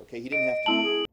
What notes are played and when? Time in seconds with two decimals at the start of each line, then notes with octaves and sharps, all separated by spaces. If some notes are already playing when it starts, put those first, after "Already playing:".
0.32 D#5 D7
0.66 A3 C4 E4 A5 F#7
0.83 G#4